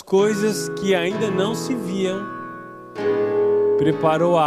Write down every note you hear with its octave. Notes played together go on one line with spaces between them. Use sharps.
C#3 E3 B3 F#4 B4
E2 B2 A3 E4
B2 F#3 B3 F#4
A2 G#3 B3 D4
E2 D3 A3 C#4 G#4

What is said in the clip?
coisas que ainda não se viam, preparou a